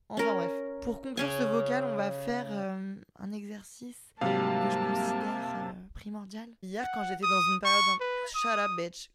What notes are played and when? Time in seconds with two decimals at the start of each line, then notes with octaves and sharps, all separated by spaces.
0.17 C#4 A#4
1.17 C#3 C#4 G#5
4.21 G#2 C3 F#3 G3 A#3 F5 A5
6.81 F#5
7.23 D#6
7.65 C#6
8.00 B4
8.35 D#6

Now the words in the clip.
Enfin bref. Pour conclure ce vocal, on va faire euh, un exercice que je considère euh, primordial. Hier, quand j'étais dans une période... Shut up, bitch.